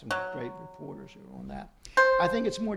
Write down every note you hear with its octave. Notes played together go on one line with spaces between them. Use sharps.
F#3
C5